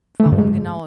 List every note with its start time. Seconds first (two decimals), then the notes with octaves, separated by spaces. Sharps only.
0.20 A3
0.26 D3
0.32 G2
0.38 G#2